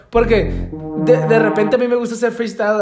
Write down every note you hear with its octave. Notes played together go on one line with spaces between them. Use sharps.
F1
D#3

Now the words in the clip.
Porque de, de repente a mí me gusta hacer freestyle.